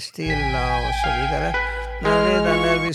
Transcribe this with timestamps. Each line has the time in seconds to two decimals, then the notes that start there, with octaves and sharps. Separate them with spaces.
0.26 A1 G5 G#5 B6
1.04 F5
1.54 B4
2.05 G#3 F6
2.47 F4 C#6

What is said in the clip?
stilla och så vidare. Men redan när vi